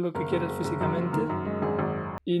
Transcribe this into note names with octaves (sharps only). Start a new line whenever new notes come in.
F#1 A#4
F#1
F#1
F#1
F#2
F#1
D#3 A#4
F#2
G#3
G#1 G#4
G#1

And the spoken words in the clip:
lo que quieras físicamente y